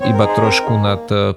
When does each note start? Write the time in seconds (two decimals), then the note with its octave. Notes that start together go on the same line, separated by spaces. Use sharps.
0.01 C4 C#5
0.14 A#4
0.21 D#4 G#4
0.29 C5
0.42 C4 A#4
0.63 D#4 G#4
0.85 A#3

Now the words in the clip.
iba trošku nad eh,